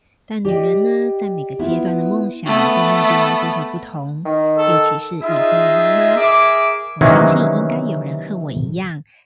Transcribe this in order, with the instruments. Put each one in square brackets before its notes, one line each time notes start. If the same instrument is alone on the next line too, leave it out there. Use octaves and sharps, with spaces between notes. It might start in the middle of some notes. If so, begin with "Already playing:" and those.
[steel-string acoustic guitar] G4 D5 D#5 G5
B3 E4 F4 E5
[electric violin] A3 B3
[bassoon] D#3
[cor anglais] A4
[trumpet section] D#4 F4 G#4 D#5 E5
G#4 A#4 E5 D6
[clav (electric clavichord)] C3 D#3 E3 F#3 A#3 C#4